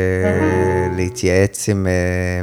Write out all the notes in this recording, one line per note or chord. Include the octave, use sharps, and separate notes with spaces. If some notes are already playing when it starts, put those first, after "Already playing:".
G#3
C#3
D#4
B2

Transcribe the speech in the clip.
להתייעץ עם,